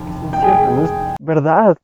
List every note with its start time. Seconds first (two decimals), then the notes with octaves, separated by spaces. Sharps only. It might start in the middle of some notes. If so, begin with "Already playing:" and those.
Already playing: F1 D#2
0.33 G5
0.42 G#4 G#5